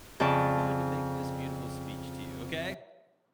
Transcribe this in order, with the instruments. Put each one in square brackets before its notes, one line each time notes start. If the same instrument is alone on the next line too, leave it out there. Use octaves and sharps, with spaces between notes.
[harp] F2 C#3 D5 A5 C#6